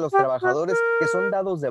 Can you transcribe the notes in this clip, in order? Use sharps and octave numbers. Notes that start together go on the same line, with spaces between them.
G4
F#4
A#4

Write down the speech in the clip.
los trabajadores que son dados de